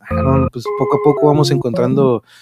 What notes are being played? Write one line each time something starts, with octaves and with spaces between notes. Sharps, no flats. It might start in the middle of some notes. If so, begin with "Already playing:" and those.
F2 E3 A3 C5 D#6
G#4 C6
G4 E5
C#3 F4
F3 C#5
E3 G3 A3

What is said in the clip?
Ah, no, pues poco a poco vamos encontrando